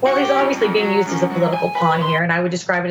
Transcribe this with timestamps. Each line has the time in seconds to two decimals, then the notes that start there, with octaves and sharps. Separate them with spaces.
0.07 F#4
0.18 G4
0.36 F2
0.56 F2
0.78 F#3
1.07 F#2
1.32 F#3
1.54 G#5
1.75 B4
2.02 C6